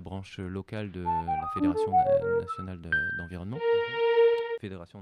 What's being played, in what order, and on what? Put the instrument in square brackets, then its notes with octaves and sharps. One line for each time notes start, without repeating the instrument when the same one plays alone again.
[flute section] A5
G5
D#6
D4
A4
F#5
C#5
A#4
E6
[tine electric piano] G6
[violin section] A#4